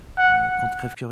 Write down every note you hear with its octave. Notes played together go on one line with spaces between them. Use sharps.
F#5